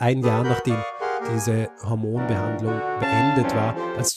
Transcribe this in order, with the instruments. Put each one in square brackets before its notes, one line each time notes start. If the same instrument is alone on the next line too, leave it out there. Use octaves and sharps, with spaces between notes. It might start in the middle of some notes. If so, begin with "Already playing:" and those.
[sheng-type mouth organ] G4 A4 B4 D#6
F#4 A#4 B5 G6
D5 F5 C#6 D#6
G4 G#4 A#4 F5 F#5 C6
A#3 G4 A#4
G#5
[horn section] A#2 E3 F#3 D4 F#4 A#4
D3 F#4
C#3 C#4 F5 A5
E3 F#3 G3 C4 C#4 F4
F3 F4 G4 A4 C5